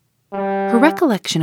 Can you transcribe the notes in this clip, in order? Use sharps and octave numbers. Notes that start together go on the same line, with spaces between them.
G3